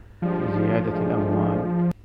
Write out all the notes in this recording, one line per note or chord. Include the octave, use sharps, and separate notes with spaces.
F3 G3 G#3 D4
G#3 A3 D4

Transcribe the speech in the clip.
لزيادة الأموال